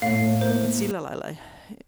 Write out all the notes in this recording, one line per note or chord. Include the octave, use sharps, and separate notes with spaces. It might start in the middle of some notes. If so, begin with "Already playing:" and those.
A2 F5
A2
A#3 C5
A#3